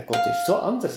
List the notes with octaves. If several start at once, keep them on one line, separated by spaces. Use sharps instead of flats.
F5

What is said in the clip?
Gott ist so anders,